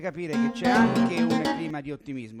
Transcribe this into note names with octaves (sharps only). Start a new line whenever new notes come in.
A#3 C4
B3
C3 D#3 F#3 A#3 C4
A#3 C4
A#3
A#3 C4
C#4 D#4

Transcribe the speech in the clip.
capire che c'è anche un clima di ottimismo.